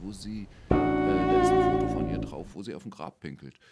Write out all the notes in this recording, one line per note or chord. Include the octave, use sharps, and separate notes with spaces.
A1 D4 F#4